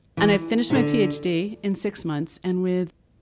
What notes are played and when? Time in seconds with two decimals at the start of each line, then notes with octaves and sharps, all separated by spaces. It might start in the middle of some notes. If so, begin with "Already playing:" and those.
0.17 E3
0.70 C3
0.75 D3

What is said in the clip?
And I finished my PhD in six months, and with